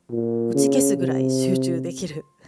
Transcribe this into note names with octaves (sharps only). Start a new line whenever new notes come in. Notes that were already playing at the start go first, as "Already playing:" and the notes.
A#2
C#3
C3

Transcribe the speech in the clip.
打ち消すぐらい集中できる。